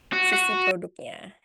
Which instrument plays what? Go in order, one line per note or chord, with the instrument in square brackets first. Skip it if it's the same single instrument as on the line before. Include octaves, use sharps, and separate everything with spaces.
[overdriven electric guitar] F#4
F#4